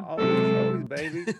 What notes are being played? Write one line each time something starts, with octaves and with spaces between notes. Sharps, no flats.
C3 F#3 G#3 A4